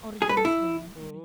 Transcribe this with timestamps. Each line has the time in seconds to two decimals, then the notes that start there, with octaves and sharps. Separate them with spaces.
0.22 G#4
0.29 B4
0.37 A4
0.45 E4